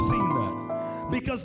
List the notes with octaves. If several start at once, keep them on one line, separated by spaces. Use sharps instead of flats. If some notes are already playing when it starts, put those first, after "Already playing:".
Already playing: A2 E3 B3 D4 C6
D6
B5
C6
E5